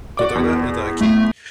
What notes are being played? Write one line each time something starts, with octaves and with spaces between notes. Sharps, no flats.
F#4 D5 D6
E2
A3